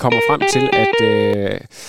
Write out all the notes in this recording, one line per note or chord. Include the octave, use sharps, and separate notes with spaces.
A#4
G4
G#4
G4
A#4